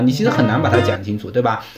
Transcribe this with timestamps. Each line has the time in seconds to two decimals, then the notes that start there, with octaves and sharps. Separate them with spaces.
0.10 D3
0.23 C3 D4
0.34 A#2 D#4
0.61 G2 D#4
0.74 F4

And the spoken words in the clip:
你其实很难把它讲清楚，对吧？